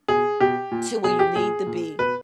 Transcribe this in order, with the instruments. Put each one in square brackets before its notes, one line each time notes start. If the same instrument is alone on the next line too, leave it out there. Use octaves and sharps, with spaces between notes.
[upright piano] B2 G#4
B2 G4
A#2
B2 G#4
G4
A#2 G#4
A#2
B2 B4